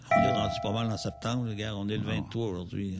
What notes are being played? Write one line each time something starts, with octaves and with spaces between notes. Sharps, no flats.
E5 F5 G5 E6 B6 D7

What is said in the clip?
On là, est rendu pas mal en septembre, gars. On est le Ah. 23 aujourd'hui.